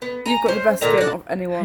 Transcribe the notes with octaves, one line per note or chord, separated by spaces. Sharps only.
B3
G#5 A#5
C#4 C5
A#2 D3 A#5
D4 F#4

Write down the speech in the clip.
You've got the best skin of anyone.